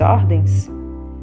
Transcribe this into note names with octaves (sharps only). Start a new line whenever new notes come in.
G2